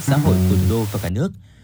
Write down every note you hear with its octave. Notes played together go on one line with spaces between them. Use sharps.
C#3
D3
F#2